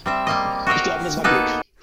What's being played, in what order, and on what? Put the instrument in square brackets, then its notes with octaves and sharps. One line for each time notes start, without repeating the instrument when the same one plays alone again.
[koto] G3 C4 E5
G3 A#3 D#5
F#4 A#4 D#5 F5 G5
A#3 B3 D#4 A4 B4